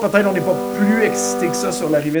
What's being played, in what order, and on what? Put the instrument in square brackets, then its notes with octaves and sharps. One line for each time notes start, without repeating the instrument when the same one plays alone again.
[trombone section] G3 B3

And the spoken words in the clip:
peut-être on n'est pas plus excité que ça sur l'arrivée